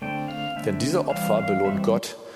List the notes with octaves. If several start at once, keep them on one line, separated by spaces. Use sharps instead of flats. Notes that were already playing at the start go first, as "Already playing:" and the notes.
D3 A3 C4 G5
F5
D3 A3 C4 E5
E3 G3 C4 F5
F5
E3 G3 C4 E5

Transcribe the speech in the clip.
Denn diese Opfer belohnt Gott